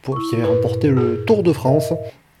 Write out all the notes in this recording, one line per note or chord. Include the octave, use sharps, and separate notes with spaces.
E4 C#6
G2 A#2 B4
G#4
A#4 D#5 E5